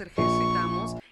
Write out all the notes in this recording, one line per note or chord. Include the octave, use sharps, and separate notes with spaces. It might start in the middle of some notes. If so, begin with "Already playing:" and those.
A#1 C#6